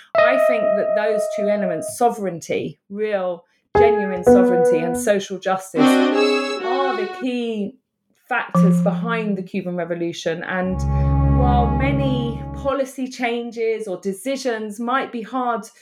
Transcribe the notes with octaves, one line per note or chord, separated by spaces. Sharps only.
D#5 E5
G#4
B3
C4 D4 F#4 D#5
G#4 C#5 E6
F#4
F3
C#2 D#3 C#4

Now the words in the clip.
I think that those two elements, sovereignty, real genuine sovereignty, and social justice, are the key factors behind the Cuban Revolution. And while many policy changes or decisions might be hard